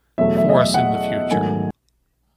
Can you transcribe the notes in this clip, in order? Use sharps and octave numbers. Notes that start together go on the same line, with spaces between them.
E2 B2 F#3 A3 E5
E5
D#5
E5
F#5
G#2 D#3 F#3 A3 G#5